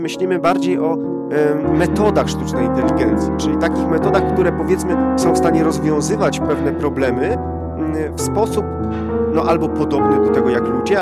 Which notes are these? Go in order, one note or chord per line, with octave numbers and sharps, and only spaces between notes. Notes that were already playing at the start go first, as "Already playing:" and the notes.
Already playing: C#3 F3 A#3
C#4
C#3
A#3
F3
C#4
D#2 F4
G3
D#3
C4
D#2 E4
G3
D#3
C4
D#2 F#4
G3
D#3
C4
D#2 F#4
G3
D#3
C4
E2 E4
F3
C3 F#4
E2
E2
F3
C3 A4
E2
A2
A#3
F3
D#4
A2 G#4
A#3
F3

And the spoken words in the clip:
myślimy bardziej o metodach sztucznej inteligencji, czyli takich metodach, które powiedzmy są w stanie rozwiązywać pewne problemy w sposób no albo podobny do tego jak ludzie,